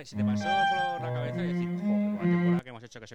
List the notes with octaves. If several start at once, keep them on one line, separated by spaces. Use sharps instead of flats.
G#2
G5
B2
F3
G#3
F3